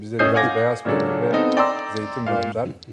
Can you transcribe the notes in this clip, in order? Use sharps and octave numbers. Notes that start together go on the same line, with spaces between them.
A2 C#4 D#5 D#6 G6 C7
F5 F#5 G#5 D6 G#6 A#6
A#2 C#3 F#3 C#4 D4 A4
B3 C4 D#4 A4
D5 G5 A#5 C6 E6 A#6
A#2 F5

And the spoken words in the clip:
Bize biraz beyaz peynir ve zeytin verdiler.